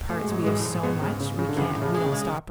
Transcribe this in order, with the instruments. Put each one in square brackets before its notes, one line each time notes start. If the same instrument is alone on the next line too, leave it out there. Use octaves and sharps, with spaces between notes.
[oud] F#2 [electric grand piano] A3
[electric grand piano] G#3
[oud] G#2 [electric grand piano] F#3
[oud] G#2 [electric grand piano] E3 G#3
[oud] A2
G#2
[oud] G#2 [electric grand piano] G#3 B3
[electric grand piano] C#3
C#3
C#3
D3
[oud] F#2 [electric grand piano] C#3 E3
[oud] A2
[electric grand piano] C#3
[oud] G#3
[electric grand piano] C#3
[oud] G#3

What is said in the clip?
parts. We have so much we can't we don't stop